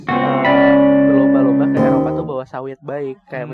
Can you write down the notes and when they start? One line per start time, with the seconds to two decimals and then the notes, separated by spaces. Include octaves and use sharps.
0.09 C#2 B3 C4 F#4
0.45 C#4 D5 B5
1.77 D#2 D#4 C5